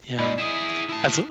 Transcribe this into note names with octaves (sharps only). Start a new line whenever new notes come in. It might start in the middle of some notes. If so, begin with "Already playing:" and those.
G#2 D5 D#5 B5
E4 G#4 D#6 E7
E4 A5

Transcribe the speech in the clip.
Ja. Also